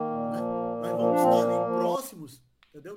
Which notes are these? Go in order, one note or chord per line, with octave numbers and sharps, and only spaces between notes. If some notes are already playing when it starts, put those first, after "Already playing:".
Already playing: D#3 A#3
A#2
F3
A#2
F3
F3 A#3
D4
A#2 C4
A#3
F3
F3